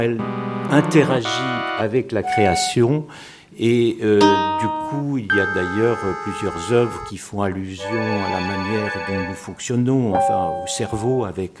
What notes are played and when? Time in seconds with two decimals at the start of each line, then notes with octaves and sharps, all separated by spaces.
0.19 B2 G3 G#3
0.69 D#3 F3 F#3 D4
1.25 E4 F#4 D5 D#5 F5 F#5
2.24 F#5
4.21 D#4
5.30 G#4 A4 G6
7.77 B4 D5 G#5 A5 C#7
10.12 C#5 G5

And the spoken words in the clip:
elle interagit avec la création et euh, du coup, il y a d'ailleurs plusieurs œuvres qui font allusion à la manière dont nous fonctionnons, enfin au cerveau, avec